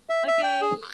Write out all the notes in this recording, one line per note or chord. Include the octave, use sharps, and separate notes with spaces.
E5
E5
G5
G#4